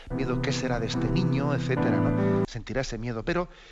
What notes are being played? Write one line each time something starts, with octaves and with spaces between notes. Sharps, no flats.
C3 E3 B3
C3 E3 B3
A2 E3 B3 D4 E4
G3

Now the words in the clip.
miedo qué será de este niño, etcétera, ¿no? Sentirá ese miedo, pero